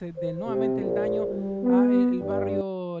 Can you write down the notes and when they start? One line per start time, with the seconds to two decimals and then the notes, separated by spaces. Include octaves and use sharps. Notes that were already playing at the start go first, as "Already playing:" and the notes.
0.16 C5
0.46 C3
0.77 A#1
1.29 G3
1.62 B3
2.20 G2